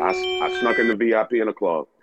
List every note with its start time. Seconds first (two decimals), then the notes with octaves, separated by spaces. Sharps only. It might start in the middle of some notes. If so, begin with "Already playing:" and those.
Already playing: F#4
0.10 D7
0.24 G7
0.39 G7
0.55 G6
0.70 B6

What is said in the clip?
I, I snuck in the VIP in the club,